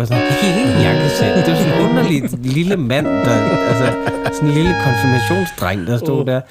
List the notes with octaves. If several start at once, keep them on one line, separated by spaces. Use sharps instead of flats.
D4 F#4 C#5 D#5
D#3 F#3 B3 F#4 A#4
B3 A4 E5 F5
D3 E3 F3 G4 A#4
C#4 A#4 C#5 D#5 E5
G#2 G#5